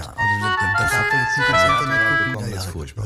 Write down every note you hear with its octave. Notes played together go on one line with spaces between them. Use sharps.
A#5
F#4
A5
F5
G#4
A5
B4
E5
D6
E4